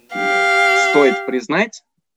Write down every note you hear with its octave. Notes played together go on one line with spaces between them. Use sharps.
G4 F5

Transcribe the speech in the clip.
стоит признать,